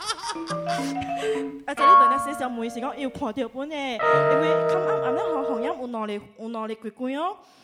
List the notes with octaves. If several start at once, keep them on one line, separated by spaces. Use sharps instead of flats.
A#5
E4
E3
F5
C#4
F#5
F5
A4
C#4
A#3 D5 C#6
A#4 D#5 E5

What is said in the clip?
啊，昨日同你写上门是讲又看到本呢，因为今暗暗咧红红阴有闹哩有闹粒鬼鬼哦。